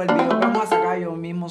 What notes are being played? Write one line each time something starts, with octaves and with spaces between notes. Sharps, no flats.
A#3 D4
C4
A3
A#3
A4
F4 A4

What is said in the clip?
el video que vamos a sacar, yo mismo